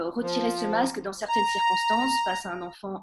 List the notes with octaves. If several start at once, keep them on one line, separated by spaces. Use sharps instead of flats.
F3
A#5